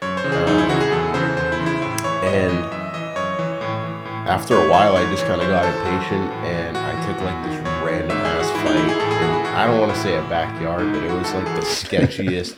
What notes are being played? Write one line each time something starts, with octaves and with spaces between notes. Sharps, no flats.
F#2 C#5
C5
C#3 E3
G#4
F#2 D#4
E4
C#3 E3 F#4
G#4
E2 A4
C#3 E3 C5
E2 C5
E4
C#3 E3
E4
A2 E4
E3 C#5
A2 D#5
E3 D#5
F#2 E5
E3 D#5
F#2 C#5
E3
A2
E3
A2
E3
G#2 C#5
E3 C#5
G#2 C#5
E3
F#2 C5
E3 A4
F#2 F#4
E3
A2
E3
A2 F#4
E3
E2
D#3
E2 C#5
D#3
G#2 E5
G#4
E3
F#4
G#2 E4
D#4
E3 E4
G#4
A2 A4
G#4
E3 F#4
E4
A2 F#4
E3
A2 E4
E3
A2
E3
G#2 D#4
E4
E3
F#4
G#2 A4
E3 G#4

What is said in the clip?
Um, and after a while, I just kind of got impatient and I took like this random ass fight. And I don't want to say a backyard, but it was like the sketchiest